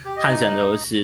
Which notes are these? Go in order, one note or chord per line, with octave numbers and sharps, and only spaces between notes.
G4
D#5
D#4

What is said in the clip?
探险的游戏。